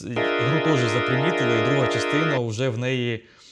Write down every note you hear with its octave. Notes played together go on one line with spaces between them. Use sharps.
D4 F4 G#4 A#4 D#5 E5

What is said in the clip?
гру теж запримітили, і друга частина вже в неї